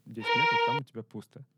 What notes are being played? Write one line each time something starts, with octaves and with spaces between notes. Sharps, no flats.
A#4